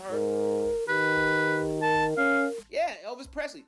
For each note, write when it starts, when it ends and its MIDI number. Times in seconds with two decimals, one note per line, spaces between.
0.12 0.72 44
0.12 0.87 70
0.88 2.13 51
0.88 1.80 67
0.88 1.62 71
1.82 2.58 70
1.82 2.06 81
2.17 2.47 61
2.17 2.45 77